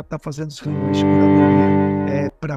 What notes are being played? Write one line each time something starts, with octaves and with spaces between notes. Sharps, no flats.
G2 D3